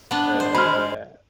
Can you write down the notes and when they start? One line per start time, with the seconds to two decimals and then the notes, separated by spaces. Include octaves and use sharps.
0.11 B3 D4
0.40 C5
0.55 G#3 B5 F6